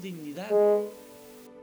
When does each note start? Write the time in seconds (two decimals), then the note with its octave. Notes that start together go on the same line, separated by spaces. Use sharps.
0.50 G#3